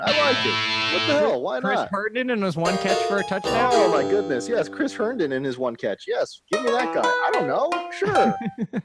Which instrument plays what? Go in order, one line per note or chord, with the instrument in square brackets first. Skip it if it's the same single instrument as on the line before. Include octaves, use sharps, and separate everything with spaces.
[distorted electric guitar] A3 E4
[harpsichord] G3 A#4 C#5 D#5 F5 G5
F4 F#4 A4 A#4 D#5 F5
G#5
C2 B3 C4 D5 A#5
A3 E4 G4 G#4 A#4 G#5
G2
[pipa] D#5
C#5
E3
B4
B3
F4
G5